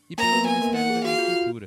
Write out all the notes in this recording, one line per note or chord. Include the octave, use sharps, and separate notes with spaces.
A#3 A#4 A#5
B3 B4
G#5
A#3 A#4
F#5
G#4
F#4 F5
F4
F4